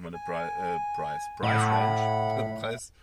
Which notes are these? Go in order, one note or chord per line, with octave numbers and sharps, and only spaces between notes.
G#5
A2 F#5 B5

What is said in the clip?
mal eine Pri äh, Price, Price Range, Preis